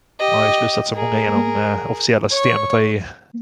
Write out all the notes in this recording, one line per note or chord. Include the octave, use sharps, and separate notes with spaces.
G4 D#5
G#4 A#4
C#5 C#6